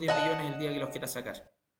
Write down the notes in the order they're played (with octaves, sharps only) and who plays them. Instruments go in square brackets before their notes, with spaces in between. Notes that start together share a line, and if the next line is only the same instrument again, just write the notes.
[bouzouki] D#5 F#5 A5